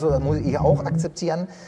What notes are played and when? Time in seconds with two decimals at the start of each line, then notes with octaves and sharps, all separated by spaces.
0.09 D2
0.27 G1
0.47 F3
0.59 D2
0.72 C#3
0.91 E3